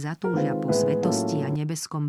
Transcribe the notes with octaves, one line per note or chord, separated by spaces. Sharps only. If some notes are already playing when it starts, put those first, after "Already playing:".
A#4
D#3 G#3 C4 F4 B4
A2 E3 G#3 B3 E4 B4
A2 F#3 A#3 C#4 F4 A4